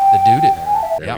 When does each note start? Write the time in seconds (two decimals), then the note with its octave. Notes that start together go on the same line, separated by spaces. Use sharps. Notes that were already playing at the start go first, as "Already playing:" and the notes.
Already playing: G5
0.65 G#5
0.75 A5
0.82 E5